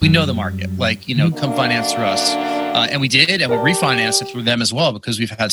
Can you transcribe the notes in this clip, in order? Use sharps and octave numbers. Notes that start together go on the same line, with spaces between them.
F#2 F#3 G3
F#2 D3 A#3 D4
G4 A#4 D5 A5